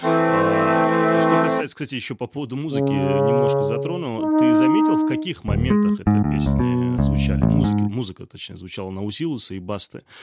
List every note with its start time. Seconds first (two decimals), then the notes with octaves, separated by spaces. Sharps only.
0.03 E3 A3 C4
2.72 C#3
4.19 D#4
5.48 D#1
5.70 G#3
6.07 G#2
6.24 D2
6.46 C#2
6.59 B2
6.99 C#2
7.42 A1
7.64 G#2